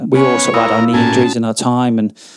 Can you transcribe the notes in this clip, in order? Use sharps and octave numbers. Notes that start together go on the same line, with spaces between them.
B3 C#4 C#5 G#5 C#6
E4 A#4 F5 B5 D#6 E6
A2 A#3 C#4 F#4 G#5 A5